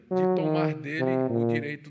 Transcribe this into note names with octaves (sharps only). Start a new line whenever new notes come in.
F#3
D#3
C3
A#2